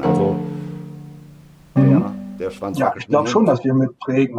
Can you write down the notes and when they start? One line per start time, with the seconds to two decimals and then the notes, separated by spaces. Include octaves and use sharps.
0.03 D3 F3 A3 D4 A#4 F#5
1.76 G3 B3 D5